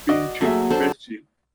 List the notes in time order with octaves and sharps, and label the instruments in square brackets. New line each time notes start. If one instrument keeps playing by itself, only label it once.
[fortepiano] F#4 D5 D#5
[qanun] F#3 [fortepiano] A3 G#4 E5
[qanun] D4 A4 C5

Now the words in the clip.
pinche imbécil.